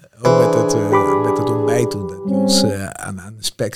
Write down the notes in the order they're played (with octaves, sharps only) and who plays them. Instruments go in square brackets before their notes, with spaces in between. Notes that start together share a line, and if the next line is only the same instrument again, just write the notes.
[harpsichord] E3 [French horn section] D4 G#4 [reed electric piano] C5 C6
[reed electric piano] G4 B5 D6
[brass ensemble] G3 C4 C#4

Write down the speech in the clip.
Ook met het, eh, met het ontbijt toen, dat Jos eh, aan, aan de spek